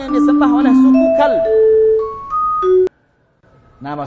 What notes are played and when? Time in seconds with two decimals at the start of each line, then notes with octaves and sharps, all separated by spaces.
0.08 D4
0.61 C4
0.94 E5
1.45 A4
1.99 C#6
2.30 D#6
2.62 F#4